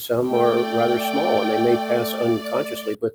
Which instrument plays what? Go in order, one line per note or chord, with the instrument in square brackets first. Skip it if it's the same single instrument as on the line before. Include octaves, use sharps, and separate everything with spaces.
[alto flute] A3 [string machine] D5 [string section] G5